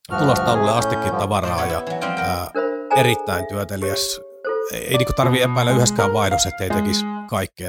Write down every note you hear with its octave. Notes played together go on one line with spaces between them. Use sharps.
D2 G2 F3 F#4 F6
C3 G#4
A2 C#4 G6
G2 D3 F3
A2 C5 D5 C6
B3 G4 C#5
E4
E3 F#3
F3 G3 C4 F4 G5
B3 A#4 G5
D4 A#4 C5 E5 B5
G#4 A4 C5 D5 G#5 A#5
E5
G4 C#5
F4 A4 C5
D5
B2
G#3
A#4
F5
G#3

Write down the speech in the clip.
tulostaululle astikin tavaraa ja ää, erittäin työtelijäs. Ei, ei niin tarvitse epäillä yhdessäkään vaihdossa, ettei tekisi kaikkea.